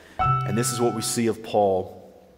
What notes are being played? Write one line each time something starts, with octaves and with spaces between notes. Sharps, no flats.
C3 C4 F#5 E6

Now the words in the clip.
And this is what we see of Paul,